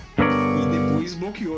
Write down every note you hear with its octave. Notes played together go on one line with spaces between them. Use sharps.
G2 D3 B3 A#4 C#5 D5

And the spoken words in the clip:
E depois bloqueou